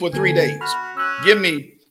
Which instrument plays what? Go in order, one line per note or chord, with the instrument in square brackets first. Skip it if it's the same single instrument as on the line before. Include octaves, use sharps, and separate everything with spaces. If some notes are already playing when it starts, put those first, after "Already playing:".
[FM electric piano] D3 B3 A4 [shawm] G#5
[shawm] F#4 [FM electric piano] B5 F6
[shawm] C#4 [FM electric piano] E6 F#6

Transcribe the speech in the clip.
for three days. Give me